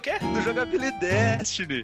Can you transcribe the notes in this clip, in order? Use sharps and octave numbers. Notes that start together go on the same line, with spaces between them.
D#2 F#3 A#3 D4 E4 G#5
E4
G5
G#2 C3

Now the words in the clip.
quê? Do Jogabilidade Destiny.